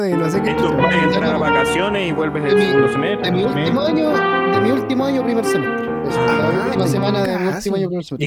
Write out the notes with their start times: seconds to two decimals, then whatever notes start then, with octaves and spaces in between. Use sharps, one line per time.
0.12 D3 A4
0.34 D#2
0.45 A#4
0.57 D#2
0.78 F#3 B4
1.01 D3
1.23 D#2
1.45 D3 A#4
1.67 D2
1.89 D2
2.11 G3
2.33 D3
2.44 G#4
2.56 D2
2.77 A#2
2.99 B3
3.22 C2
3.44 G3
3.66 A#2
3.88 B3
4.10 F3 G4
4.33 C4
4.54 A2
4.76 G#3
4.99 F3
5.21 C4
5.43 D3 G4
5.65 A#3
5.87 D#2
6.09 F3 A#4
6.31 D3
6.53 A#3
6.75 C3
6.97 G3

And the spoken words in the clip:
¿De no sé qué? Esto vas a entrar No, a vacaciones y vuelves de el mi- segundo semestre. De mi tu último semestre. año, de mi último año, primer semestre. Eso, Ah, la última semana de mi último año, primer semestre.